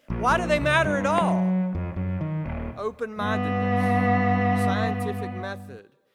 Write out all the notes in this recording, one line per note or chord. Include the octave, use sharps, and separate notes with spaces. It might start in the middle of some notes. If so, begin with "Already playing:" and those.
A#1
A#1
C#2
G2
F#3
F2
F#2
D#3
D#1
G2 B3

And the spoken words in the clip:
Why do they matter at all? Open mindedness, scientific method,